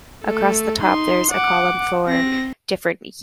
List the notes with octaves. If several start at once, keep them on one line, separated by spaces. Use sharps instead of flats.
A3 A4
D#4 C6
F#5 D6
C4 A#6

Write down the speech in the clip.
Across the top, there's a column for different